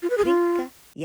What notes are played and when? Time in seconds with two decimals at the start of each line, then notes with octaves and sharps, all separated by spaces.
0.02 F4
0.10 B4
0.18 G#4
0.25 F4